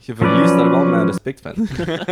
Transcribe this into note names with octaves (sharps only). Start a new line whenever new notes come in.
F3 F#3 C#4 B4 D5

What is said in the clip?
Je verliest daar wel mijn respect van.